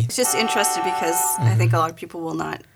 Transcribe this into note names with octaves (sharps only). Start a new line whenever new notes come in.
D4 F#4 G4 A4